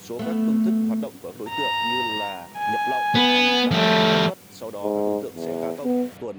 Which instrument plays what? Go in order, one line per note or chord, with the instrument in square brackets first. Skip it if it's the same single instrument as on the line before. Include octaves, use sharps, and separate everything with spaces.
[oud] A3 B3
[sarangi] A#5
G#5
[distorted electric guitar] B3
[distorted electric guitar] F3 G3 [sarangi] A3
[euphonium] G#2
E2
B3